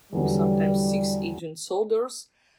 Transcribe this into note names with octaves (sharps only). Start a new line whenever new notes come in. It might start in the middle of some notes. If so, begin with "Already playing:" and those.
E2 D3 F#3 G3